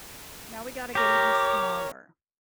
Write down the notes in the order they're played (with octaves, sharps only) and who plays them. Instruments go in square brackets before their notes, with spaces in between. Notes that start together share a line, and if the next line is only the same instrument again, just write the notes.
[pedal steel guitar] G4 A#4 [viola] C#5 [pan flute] D6